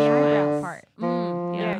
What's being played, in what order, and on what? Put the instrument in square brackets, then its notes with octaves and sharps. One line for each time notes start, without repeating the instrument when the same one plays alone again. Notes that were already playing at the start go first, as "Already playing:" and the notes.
Already playing: [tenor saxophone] D3
F3